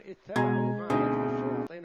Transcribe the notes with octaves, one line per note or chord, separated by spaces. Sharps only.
B2 G#3 G#5 A#5 G#6
D2 B2 C4 D#4 G#4